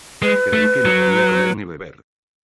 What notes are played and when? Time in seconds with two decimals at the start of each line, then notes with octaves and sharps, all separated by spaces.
0.22 G#3 B4
0.53 A3
0.85 F#3